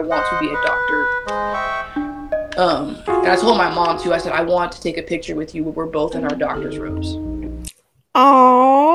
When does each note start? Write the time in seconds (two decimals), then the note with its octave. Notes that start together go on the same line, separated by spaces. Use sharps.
0.11 C5 D#5 F#5
0.53 B4
1.27 G#3 C5 D#5
1.54 E5 G5 C#6
1.96 D4
2.32 D#5
3.08 F4 F#4 G#4
6.11 B3 C4 A#4
6.54 G1 D#4 G4 A4
6.89 F2
7.25 A#1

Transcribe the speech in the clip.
want to be a doctor. Um, and I told my mom too. I said, I want to take a picture with you when we're both in our doctor's robes. Oh,